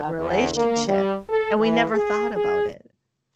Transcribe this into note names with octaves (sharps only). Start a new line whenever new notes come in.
E2
A#3
G3
A4
E3
G#4
G#4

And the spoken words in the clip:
Absolutely. relationship. And we never thought about it.